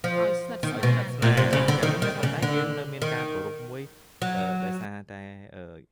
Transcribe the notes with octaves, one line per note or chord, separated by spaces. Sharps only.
F3
D#3
B2
A#2
C3
C#3
D3
D#3
D#3
C#3
D3
D#3
F#3